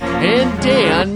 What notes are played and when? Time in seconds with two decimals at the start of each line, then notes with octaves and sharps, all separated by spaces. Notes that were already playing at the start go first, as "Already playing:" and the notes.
Already playing: F3 A#3 C#4
0.57 D3 F3 G#3 C#4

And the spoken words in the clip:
and Dan